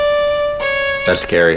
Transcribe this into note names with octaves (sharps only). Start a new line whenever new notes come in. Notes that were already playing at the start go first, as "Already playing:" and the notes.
Already playing: D5
C#5